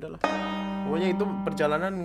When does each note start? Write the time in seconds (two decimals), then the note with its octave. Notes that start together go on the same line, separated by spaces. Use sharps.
0.24 G3 D#4